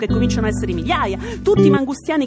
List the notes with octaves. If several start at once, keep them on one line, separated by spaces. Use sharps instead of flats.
B1 A2 G3 B3
C3 G3 D4 G4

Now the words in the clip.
che cominciano a essere migliaia. Tutti i mangustiani